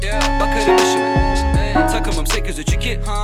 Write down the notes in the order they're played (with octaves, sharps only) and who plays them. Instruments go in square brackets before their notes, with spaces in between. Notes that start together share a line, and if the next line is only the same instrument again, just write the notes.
[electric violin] C#4 A5
[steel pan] F#4 F5 A#5
D#4 E4 F#5